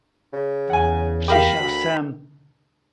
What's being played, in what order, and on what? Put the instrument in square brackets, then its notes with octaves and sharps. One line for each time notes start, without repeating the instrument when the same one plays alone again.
[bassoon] C#3
[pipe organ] E2 [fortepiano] F#5 G#5
[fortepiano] G4 A#4 F5 [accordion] B5
[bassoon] D2